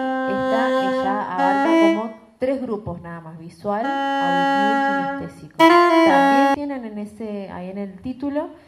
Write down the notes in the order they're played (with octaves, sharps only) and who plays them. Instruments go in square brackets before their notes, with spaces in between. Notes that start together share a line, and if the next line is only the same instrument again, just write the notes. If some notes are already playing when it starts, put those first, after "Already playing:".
Already playing: [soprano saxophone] C4
C#4
E4
C#4
E4
F4
E4
C#4